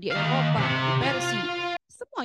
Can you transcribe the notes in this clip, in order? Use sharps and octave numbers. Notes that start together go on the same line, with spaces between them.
D#3 F5
C3 C4
F4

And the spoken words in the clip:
di Eropa, di Persia, semua